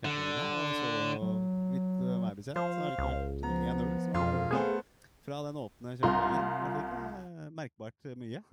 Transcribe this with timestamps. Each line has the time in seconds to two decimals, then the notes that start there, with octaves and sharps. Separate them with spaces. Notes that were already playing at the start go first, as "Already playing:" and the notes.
0.05 D3
1.22 F#3
2.56 F3 C5 F5
2.98 C#2
3.43 F3 B3 A#5
4.14 E1 F2 F4 F5 C6
4.51 A3 B3 G#4 C5
6.03 C2 F4 A#5 C6